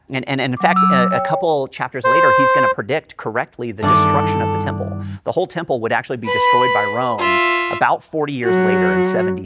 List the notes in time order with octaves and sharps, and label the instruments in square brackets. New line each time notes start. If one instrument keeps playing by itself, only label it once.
[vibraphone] F#3 D6
[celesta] E6
[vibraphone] C#5 G5
[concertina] C5
[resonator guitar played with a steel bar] E2 D4 D5 [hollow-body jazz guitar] G2 D#3 [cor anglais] A4
[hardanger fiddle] B4 B5
F4 E5
[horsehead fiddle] F#3 F#4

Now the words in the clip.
and, and, and in fact, a, a couple chapters later, he's going to predict correctly the destruction of the temple. The whole temple would actually be destroyed by Rome about 40 years later in 70